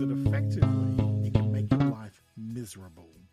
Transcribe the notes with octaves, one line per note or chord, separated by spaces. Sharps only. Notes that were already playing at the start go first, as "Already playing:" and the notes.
Already playing: C#3 C#4
G#2
G#2 C3 C4
G#2
G#2
C3 C4
C#3 C#4